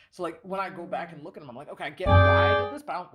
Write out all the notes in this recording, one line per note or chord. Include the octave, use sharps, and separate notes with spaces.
F#2 C4 G#4 D5 G5